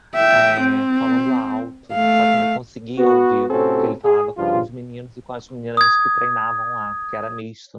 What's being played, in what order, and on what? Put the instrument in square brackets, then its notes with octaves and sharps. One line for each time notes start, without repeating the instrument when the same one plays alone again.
[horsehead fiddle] E5 G5
C4
A3 F5
[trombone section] B3 F#4
A2 C3 C4 C#4 F#4 A4
G#4
G2 C#3 F3 F4
[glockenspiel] D#6 G#6